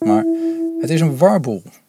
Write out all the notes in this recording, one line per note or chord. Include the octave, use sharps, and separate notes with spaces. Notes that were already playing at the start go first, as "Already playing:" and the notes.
E4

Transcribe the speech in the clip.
Maar het is een warboel